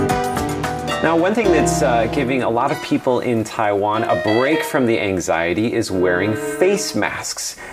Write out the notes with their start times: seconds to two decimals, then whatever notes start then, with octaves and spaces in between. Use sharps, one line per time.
0.12 B4
0.33 D#2 A#2
0.88 D5 A5 A#5
1.44 C2 E3 D#4 F4 G4
2.69 F#5 B5
3.95 F4
4.09 D#5
4.27 E5
4.53 A#4
5.90 D3 D#4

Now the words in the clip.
Now, one thing that's uh, giving a lot of people in Taiwan a break from the anxiety is wearing face masks.